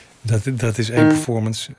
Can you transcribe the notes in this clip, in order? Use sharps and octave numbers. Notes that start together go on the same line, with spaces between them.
D#3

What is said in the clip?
dat, dat is één performance.